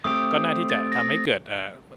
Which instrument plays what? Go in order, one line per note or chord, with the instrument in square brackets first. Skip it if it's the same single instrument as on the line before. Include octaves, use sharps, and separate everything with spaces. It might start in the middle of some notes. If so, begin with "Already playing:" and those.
[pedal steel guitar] A3 C4 G4 [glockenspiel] D#6
[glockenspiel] A6
A#6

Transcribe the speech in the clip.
ก็น่าที่จะทำให้เกิดเอ่อ